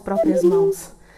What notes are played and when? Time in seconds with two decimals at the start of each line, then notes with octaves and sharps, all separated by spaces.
0.16 E5
0.25 D#4
0.34 C5
0.42 F4
0.51 G4